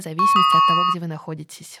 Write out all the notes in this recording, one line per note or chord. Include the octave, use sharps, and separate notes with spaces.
C#6
D#6
C#6